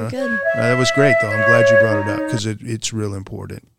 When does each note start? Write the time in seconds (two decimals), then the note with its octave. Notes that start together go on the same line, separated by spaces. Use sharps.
0.17 C#5
0.44 E5
1.30 C#5
1.90 D#4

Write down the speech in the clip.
are good. No, that was great though. I'm glad you brought it up because it, it's real important.